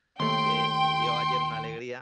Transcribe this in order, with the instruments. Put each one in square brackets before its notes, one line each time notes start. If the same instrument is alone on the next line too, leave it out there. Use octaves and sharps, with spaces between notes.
[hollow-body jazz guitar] D#2 A3 [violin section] G5 [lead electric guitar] C6